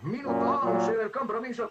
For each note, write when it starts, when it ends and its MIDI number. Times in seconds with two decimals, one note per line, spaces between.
0.24 0.52 42
0.24 0.52 46
0.62 0.88 46
0.62 0.88 54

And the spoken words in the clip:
Minuto 11 del compromiso.